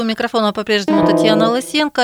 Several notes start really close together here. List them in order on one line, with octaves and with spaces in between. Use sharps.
D#4 E4 E3 F3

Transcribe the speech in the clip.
У микрофона по-прежнему Татьяна Лысенко.